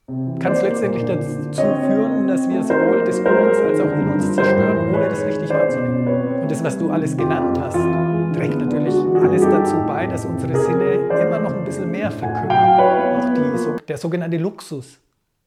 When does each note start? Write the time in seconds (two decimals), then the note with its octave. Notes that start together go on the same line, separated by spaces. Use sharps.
0.08 C3
0.27 E3
0.45 A#3 C5 D5
0.65 A#3
0.83 A#2
1.02 D3
1.20 D3
1.39 D3
1.58 C4 C#5 D#5
1.76 C4
1.96 C4
2.14 C4
2.33 C4
2.51 A3
2.69 D#4 A#4 C5
2.88 A#3
3.07 F#3
3.26 G#3 A#4 C5
3.45 G#3
3.64 D#3
3.82 D3
4.01 G2
4.19 F3
4.38 G3 A#4 C5
4.57 A2
4.75 E3
4.94 G#3 B4 C#5
5.13 D#3
5.31 G#3
5.50 C#4 C5 D5
5.69 B2
5.88 B2
6.06 C4 B4 C#5
6.24 C4
6.43 A3
6.62 G3
6.80 D#3
7.00 C3
7.18 F2 F4 G4
7.37 F2
7.55 F2
7.74 E3 F4
7.94 E3
8.11 G#3
8.31 D3
8.48 B3
8.68 D3
8.87 G#3 F#4
9.06 E3
9.15 F#4 G#4
9.24 G2
9.42 D#4 G4 A4
9.61 D#4
9.79 A2
9.99 F2
10.18 F2
10.36 C3
10.54 C#3 G#4 A#4
10.73 C#3
10.91 F3
11.10 E3 C5 D5
11.30 A3
11.48 C#3
11.67 D4
11.85 A3
12.03 A2
12.22 A3 F#5 G#5
12.41 F#3
12.50 F5 G5
12.60 F#3
12.78 E4 B4 C#5
12.98 B3
13.17 B3
13.35 A#3
13.54 F3